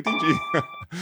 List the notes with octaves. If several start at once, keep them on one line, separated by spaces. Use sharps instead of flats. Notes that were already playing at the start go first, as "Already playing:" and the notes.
D6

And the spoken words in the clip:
entendi.